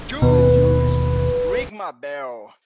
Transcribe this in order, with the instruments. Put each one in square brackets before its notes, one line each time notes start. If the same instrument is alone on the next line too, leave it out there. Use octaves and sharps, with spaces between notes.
[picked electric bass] D#2 B2 [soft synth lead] B4